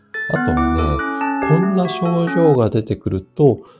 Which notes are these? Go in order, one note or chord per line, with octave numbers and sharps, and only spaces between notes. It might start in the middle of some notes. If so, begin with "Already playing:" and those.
A4 A6
B3 F#6
E4 D6
A4 D6
C#4 F#6
C#4 A5
G4
A3
F#4
A4
C#4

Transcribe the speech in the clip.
あとはね、こんな症状が出てくると